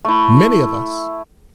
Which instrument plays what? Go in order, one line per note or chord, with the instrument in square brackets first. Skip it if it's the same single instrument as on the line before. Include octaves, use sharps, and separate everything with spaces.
[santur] A3 E4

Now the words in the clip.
many of us,